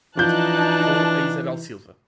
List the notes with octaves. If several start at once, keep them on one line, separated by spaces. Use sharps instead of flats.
E3 F3 D4 D#4 A5 F#6 G6